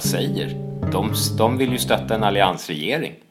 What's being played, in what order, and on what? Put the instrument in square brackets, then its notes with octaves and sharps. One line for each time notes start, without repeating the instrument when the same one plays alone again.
[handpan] C#3 G3
[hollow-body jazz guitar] F#2 D#3
G#2 D3
C2
C2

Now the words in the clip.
säger. De, de vill ju stötta en alliansregering.